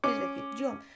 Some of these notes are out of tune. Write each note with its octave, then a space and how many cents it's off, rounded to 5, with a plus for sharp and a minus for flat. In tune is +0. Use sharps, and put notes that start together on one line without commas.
C#4 +0 D6 +0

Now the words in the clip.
Es decir, yo